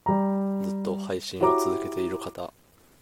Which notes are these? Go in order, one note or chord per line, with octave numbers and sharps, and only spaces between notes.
G3 A#5
E4 F#4 G4 C#5 A#5 D6